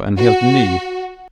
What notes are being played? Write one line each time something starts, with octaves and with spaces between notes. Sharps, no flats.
F#4